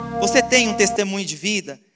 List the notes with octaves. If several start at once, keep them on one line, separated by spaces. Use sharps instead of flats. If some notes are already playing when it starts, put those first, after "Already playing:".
Already playing: C#2 C3 E3 G3 A#3 C#4
A#3